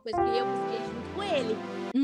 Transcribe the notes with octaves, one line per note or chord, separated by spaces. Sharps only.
F4
C3 G3 C4 G4
E3 A3 E4 B4
F2 D3 G3
A2 F3 C4 E4 G4
G3 B3 F4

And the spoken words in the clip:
coisa que eu busquei junto com ele. Hum,